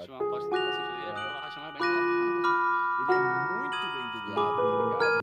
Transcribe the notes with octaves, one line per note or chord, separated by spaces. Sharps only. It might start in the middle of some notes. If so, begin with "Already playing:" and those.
G#4
F#4 G#5 D6 F#6 A#6 F7
D#6 F#6 D7 F#7
F4 B5 D6 F#6 A#6 D#7
B5 D6 F6
F#4 A#5 F6 A#6
D#6 G#6 D#7 F#7
G#4 G#5 B5 D6
B4
A#4
A#4 F6 G#6 D#7